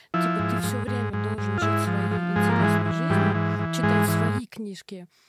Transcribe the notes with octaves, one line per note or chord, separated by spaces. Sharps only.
F3 E4
G#2
G#2
G#2
G#2
G#2
F4
G#2 E4
F3
F3
G#2 G#3
A#3
E3 G#3
E3
G#2 G3
E3
E3
G#2 G#3
E3